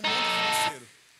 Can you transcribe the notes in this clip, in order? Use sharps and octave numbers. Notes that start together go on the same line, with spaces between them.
D#4 A4